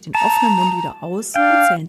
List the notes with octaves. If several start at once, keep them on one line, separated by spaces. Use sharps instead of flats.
A5 A#5
D4 F5 G5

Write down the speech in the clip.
den offenen Mund wieder aus und zählen